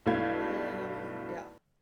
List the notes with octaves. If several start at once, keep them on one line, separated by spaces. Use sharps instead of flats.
B1 G2 A3 E4 F5 G#6